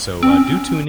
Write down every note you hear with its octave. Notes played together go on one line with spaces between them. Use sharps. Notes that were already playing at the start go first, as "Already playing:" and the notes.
C4
C#4